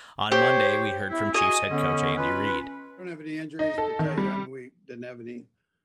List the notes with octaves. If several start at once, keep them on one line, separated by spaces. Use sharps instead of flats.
G4 C5 C#5
C4 E4
F#4 G#4 D#5 G#5
D3 B3 C#4
C#4 F4 B4
D#4
A4
D#3
G3